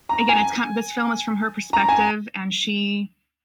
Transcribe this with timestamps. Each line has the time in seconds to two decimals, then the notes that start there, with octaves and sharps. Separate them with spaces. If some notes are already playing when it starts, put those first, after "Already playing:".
0.09 A#5
0.29 G#5
1.73 A#5
1.89 G#5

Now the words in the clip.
again, it's kind of, this film is from her perspective, and she